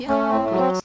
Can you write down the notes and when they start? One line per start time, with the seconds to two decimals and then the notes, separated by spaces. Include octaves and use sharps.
0.08 A3 C#4
0.30 A2 C4
0.44 A3
0.52 F#3
0.58 C4